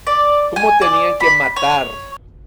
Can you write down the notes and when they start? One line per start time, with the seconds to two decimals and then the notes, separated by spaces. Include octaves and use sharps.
0.07 D5
0.56 G#5
0.82 D5
1.20 B5
1.56 C#5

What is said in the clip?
cómo tenían que matar